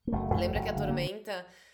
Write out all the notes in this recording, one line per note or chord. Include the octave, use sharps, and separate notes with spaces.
A#3
F#1 A3
F2 A3
F#1 A3
D3
A#3